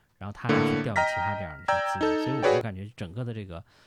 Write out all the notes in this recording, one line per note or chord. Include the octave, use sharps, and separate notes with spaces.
A2 D3 A#3
D#5 G5 A#5 F6 A#6 B6
D5 G5 A#5 E6 G6 G#6
D#4 A4
F#4 G#4 B4 C#5 D5 G5